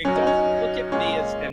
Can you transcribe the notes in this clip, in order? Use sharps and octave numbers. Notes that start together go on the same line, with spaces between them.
F#2 F#3 C#4
D#4
C#4
A#2 G#3 C#4